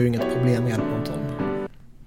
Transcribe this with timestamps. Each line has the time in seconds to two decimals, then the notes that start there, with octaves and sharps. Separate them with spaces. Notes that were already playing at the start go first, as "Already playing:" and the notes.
0.18 F#3 B3 E4 G4 C#5
0.77 E2 D3 A3 D4
1.39 G2 D3 G3 B3 D4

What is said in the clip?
ju inget problem i Edmonton.